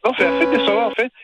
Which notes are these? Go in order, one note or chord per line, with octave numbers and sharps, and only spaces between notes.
C#4 B4